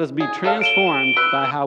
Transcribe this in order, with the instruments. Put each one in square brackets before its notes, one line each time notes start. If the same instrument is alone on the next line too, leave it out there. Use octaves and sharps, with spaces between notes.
[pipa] G#4
C#3 A4 F5
[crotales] D7 E7 G7
E7
[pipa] B4 [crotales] E6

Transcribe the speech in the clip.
us be transformed by how